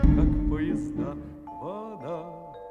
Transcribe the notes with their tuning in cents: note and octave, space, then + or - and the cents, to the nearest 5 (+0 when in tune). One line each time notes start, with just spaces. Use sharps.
D4 +30